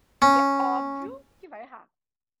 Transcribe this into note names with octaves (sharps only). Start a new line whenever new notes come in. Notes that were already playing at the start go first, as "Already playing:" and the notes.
C#4